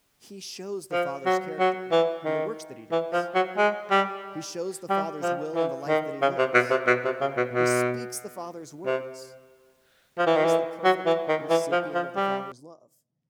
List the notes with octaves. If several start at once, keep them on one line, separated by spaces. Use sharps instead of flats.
F3
F#3
F#3
E3
D#3
E3
F3
F#3
G#3
G3
G3
F3
E3
D#3
C#3
C3
B2
C3
B2
C3
C#3
B2
B2
C3
F3
E3
D#3
E3
F#3
E3
D#3
E3
F3
F3
G3